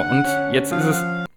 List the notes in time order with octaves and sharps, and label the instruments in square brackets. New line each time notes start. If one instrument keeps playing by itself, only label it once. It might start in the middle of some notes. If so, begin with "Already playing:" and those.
Already playing: [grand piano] D3 [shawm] F#5
[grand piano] C#4
[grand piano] F3 [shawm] F5
[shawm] F#5
F5